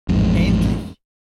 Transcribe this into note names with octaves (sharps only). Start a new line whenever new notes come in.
A1 F2 G#2